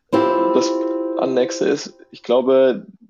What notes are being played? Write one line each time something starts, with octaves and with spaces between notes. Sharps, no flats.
C4 E4 F4 G4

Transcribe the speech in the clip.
das Annächste ist, ich glaube,